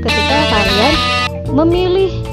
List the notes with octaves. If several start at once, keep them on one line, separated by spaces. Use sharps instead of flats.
D4
A3
B3
A3
B3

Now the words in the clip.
ketika kalian memilih